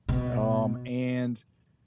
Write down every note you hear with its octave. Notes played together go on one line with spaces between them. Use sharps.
B2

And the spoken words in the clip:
Um, and